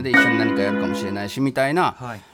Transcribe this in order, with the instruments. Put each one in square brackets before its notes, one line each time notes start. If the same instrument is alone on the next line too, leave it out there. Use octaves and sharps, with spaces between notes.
[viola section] G#3 F4 B4 [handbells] C#4 C#7 [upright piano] F#6 A#6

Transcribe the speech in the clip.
で、一緒に何かやるかもしれないしみたいなはい。